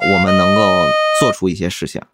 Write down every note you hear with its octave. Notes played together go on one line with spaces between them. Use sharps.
F5
D#5